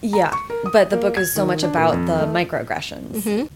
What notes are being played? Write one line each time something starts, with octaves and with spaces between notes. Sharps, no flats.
A#5
C#6
A#4
D#6
A#3
G#6
D#3
D4
A#2
F2
A3